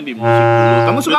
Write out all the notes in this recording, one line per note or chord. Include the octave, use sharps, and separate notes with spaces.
A#2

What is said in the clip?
di musik dulu. kamu suka